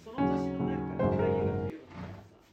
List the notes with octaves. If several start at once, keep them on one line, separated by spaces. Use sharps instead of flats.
D#2 C#3 F#3 C#4
D#2 C#3 F#3
G#1 F#2 C#3 F#3 C5
A#4
G#1 F#2 C#3 F#3